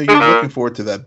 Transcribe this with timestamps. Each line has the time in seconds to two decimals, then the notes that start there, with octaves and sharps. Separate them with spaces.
0.07 G#3
0.14 D4
0.20 A#2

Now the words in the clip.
you're looking forward to that